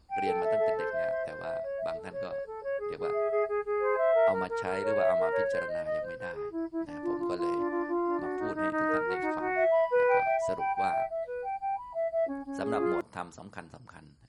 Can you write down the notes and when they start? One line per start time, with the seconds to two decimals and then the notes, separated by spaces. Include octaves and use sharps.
0.08 G5
0.25 A4
0.42 E5
0.59 A4
0.76 C5
0.92 E5
1.10 C5
1.26 C5
1.43 E5
1.61 C#5
1.77 E5
1.94 A4
2.11 C#5
2.28 C#5
2.45 A4
2.62 C#5
2.78 G#4
2.96 G#4
3.12 E5
3.30 G#4
3.47 G#4
3.64 G#4
3.81 C5
3.97 E5
4.14 A#4
4.32 A#4
4.48 A#4
4.65 A#4
4.82 C#5
4.99 E5
5.17 A#4
5.32 C#5
5.50 C5
5.67 D#5
5.83 D#5
6.00 C5
6.18 C5
6.34 G#4
6.51 E4
6.68 E4
6.86 D4
7.02 F4
7.19 F4
7.37 F4
7.54 D4
7.70 F4
7.86 F4
8.04 D4
8.20 F#4
8.37 D#4
8.54 D#4
8.71 D#4
8.88 A#4
9.06 F#4
9.22 D#4
9.40 F#4
9.56 E5
9.73 B5
9.90 B4
10.06 G5
10.24 E5
10.41 B5
10.58 G5
10.75 G5
10.92 E5
11.09 E5
11.25 B4
11.43 G5
11.59 G5
11.76 B5
11.93 E5
12.10 E5
12.27 C#4
12.45 C#4
12.61 G#4
12.78 F4